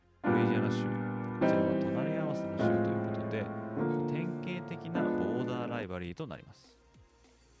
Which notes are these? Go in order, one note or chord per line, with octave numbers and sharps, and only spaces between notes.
A#2 G3 B3 D4 F4
E3 G3 C4 D#4
A2 F3 G#3 C4 F4
D3 F3 A#3
F3 G#3 B3 D4